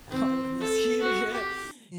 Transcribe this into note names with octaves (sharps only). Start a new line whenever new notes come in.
C4
A4
F#4
G4